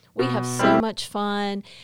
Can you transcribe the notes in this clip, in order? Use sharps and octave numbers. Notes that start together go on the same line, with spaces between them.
B2
G3 C4 E4 G4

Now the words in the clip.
We have so much fun